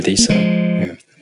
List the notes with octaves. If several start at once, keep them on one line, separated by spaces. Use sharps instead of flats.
A#3
F3 G#3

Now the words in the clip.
돼 있어요. 예.